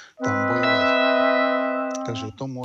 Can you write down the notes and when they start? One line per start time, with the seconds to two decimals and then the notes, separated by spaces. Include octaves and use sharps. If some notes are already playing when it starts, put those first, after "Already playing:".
0.20 C4 B4 D#5
0.64 E5